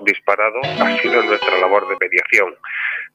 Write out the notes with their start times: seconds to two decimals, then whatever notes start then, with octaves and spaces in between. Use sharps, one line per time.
0.64 D#3 F#4 C#5 E5 F5
0.76 G3 A#3 D4 B4 E5
1.05 F4 G4 G#4 F#5
1.42 G4 C5 G#5 B5
1.84 C#6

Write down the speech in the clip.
disparado ha sido nuestra labor de mediación.